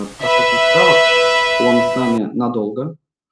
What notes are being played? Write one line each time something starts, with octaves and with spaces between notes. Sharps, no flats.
B4 E5